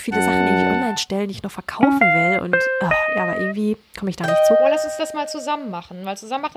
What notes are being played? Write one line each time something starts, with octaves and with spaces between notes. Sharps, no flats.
F#2 F#5 A5
C#4
F5
C5
D#5
D#5 G5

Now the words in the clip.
viele Sachen irgendwie online stellen, die ich noch verkaufen will und äh, ja, aber irgendwie komme ich da nicht zu. Boah, lass uns das mal zusammen machen, weil zusammen macht